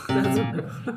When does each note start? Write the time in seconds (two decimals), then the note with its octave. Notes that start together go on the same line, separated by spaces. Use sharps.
0.09 C3
0.24 C3
0.36 A#2